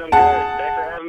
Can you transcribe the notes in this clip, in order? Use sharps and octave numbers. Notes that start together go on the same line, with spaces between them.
G#4 F#5 A5